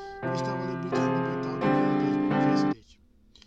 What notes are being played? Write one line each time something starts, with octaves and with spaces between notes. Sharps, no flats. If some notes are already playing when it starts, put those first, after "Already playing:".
Already playing: G4
C3 F3 C4
C3 F3 C4 F4 G#4
D3 G3 C4
D3 G3 C4